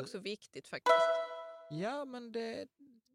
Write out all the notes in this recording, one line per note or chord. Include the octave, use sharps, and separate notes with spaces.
B4 E5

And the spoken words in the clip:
också viktigt faktiskt. Ja, men det,